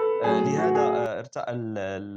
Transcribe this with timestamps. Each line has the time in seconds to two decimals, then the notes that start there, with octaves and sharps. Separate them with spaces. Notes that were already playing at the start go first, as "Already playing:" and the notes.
Already playing: A4 B4
0.24 A2 F#3 C#4 G#4
0.58 F#4
0.75 G#4